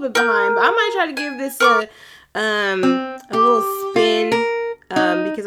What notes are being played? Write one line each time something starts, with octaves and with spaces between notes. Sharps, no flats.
A#4 G6
G#5
A#4 C#6 D6
C4
G4
F4
A#4
D#4